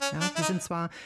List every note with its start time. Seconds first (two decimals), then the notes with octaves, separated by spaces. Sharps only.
0.01 C#4
0.21 D4
0.36 E4
0.42 D#4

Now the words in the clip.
Ja, die sind zwar